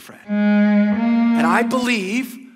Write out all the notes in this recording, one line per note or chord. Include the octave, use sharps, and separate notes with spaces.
G#3
A#3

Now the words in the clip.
friend. And I believe